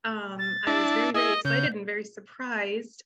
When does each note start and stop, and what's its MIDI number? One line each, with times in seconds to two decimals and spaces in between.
0.39 0.96 93
0.67 1.10 62
0.67 1.10 64
0.67 1.10 81
1.14 1.34 64
1.14 1.34 68
1.14 1.40 75
1.45 1.66 49
1.45 1.69 91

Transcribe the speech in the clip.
um, I was very, very excited and very surprised.